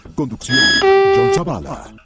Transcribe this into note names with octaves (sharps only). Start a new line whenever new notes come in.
G#6
G4